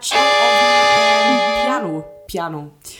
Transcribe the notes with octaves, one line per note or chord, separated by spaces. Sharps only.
G#4 D5